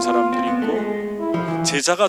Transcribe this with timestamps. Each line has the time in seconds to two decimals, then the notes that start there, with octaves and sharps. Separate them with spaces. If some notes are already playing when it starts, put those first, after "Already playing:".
Already playing: B3 F4
0.33 C4
0.47 B3
0.62 A3
0.76 G#3
1.19 E4
1.34 F3
1.48 E3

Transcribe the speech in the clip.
사람들이 있고 제자가